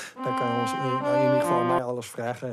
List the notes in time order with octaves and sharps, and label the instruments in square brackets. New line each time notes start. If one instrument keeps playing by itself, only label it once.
[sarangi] C4
D4
F3